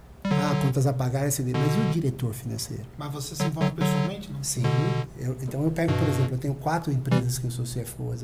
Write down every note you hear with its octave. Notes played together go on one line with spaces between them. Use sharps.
G3
D3 F#3
B2 D3
D3 F#3
D3 F#3
D3 F#3
B2 D3
G2 B2
E3 G3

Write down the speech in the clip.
Ah, contas a pagar, vê. Mas e o diretor financeiro? Mas você se envolve pessoalmente? Não? Sim. Eu, então eu pego, por exemplo, eu tenho quatro empresas que eu sou CFO as